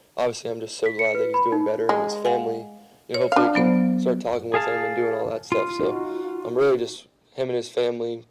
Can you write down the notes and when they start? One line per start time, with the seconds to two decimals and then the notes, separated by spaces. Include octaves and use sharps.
0.86 B6
0.99 C#7
1.15 B4
1.34 B5
1.52 D#4
1.89 G#3
2.25 F5 F#5 G#5
3.14 C#5
3.32 D4 F5
3.55 F#3 B3 C5
4.54 G#4 F5 A5
5.52 F4
5.79 D#4 F#4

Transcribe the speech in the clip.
obviously, I'm just so glad that he's doing better, and his family, you know, hopefully can start talking with him and doing all that stuff. So I'm really just him and his family.